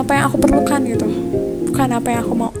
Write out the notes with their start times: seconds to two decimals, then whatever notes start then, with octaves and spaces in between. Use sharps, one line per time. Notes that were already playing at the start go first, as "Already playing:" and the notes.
Already playing: A2 E3 G#3 C4 F4
0.34 A2 E3 G#3 C4 F4
0.97 F3 A#3 C#4 F4
1.60 F3 A#3 C#4 F4
2.23 F3 G#3 C#4 F4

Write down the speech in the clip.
apa yang aku perlukan gitu. Bukan apa yang aku mau